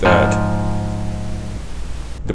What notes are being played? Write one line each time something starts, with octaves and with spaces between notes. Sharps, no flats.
G#2 F3